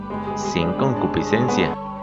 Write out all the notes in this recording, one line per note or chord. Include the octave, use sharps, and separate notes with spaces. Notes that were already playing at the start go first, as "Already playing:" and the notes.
G#3
G#4
G#4
D4
G#3
D4
G#4
G#3
B3